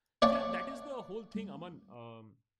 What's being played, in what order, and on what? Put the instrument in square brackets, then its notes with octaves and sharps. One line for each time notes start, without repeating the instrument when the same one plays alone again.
[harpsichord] C#5 D5 F#5 A5